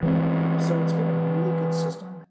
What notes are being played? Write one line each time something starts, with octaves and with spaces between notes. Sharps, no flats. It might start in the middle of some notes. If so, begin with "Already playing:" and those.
E3 G#3 C4